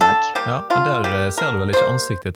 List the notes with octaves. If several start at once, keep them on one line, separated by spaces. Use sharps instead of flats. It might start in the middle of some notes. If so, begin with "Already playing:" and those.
D3 A4
G3 A#3 G4
D3 F4
G3 A#3 G4
D3 A#4
G3 A#3 C5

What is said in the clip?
dag. Ja, men Der eh, ser du vel ikke ansiktet